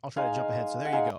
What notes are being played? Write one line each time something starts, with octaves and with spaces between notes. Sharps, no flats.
G#3 D#4 F5 G#5
F#5
G#3 D#4 F5 G#5